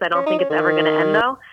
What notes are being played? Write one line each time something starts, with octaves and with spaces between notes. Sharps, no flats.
C#4
D#4
C#4
D#3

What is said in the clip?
I don't think it's ever going to end though.